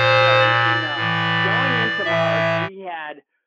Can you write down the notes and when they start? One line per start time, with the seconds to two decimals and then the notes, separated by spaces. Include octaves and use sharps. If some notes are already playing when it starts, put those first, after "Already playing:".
Already playing: A#2 C5
0.40 D5
0.95 A2 E3
1.50 D5
2.05 A2 E3 E5